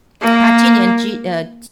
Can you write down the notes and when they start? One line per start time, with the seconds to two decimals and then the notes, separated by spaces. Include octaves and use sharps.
0.21 A#3